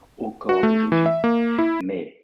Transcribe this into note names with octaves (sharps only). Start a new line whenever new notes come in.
F#4
A3
E3
E5
A#3
E4